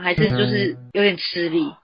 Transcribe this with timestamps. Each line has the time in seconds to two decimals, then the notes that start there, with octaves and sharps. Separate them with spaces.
0.18 D#3
0.24 G3
0.30 B2